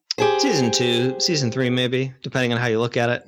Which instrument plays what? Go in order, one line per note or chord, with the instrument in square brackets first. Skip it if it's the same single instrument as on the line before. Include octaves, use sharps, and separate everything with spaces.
[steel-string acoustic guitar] G4 G#4 C5